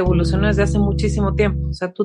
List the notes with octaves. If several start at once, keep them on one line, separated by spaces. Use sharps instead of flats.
C#2 E3